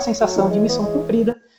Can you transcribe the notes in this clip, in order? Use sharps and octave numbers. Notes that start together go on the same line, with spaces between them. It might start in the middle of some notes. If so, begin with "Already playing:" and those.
Already playing: C#5
F#3
E3
G#3
B3
G#3 G#4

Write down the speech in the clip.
sensação de missão cumprida,